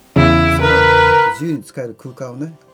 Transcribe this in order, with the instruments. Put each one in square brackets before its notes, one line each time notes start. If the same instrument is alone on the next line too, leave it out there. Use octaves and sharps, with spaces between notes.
[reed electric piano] E2 C#3 [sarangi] E4
[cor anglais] A#4 [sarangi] B4